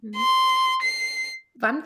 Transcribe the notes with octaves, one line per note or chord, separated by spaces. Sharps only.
C6
C7